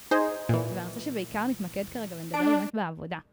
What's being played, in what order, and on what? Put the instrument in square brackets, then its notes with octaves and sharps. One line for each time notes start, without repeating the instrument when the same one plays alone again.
[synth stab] D#4 G#4 C5
A#2 E3
[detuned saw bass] D4 [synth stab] D7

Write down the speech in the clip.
ואני רוצה שבעיקר נתמקד כרגע ונדבר באמת בעבודה.